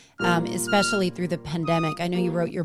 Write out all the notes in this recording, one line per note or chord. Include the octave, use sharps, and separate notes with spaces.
A#2 G3 A#3 F4 A#4 F6
F6
D#6
F3 A#3 G4 A#4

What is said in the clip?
um, especially through the pandemic. I know you wrote your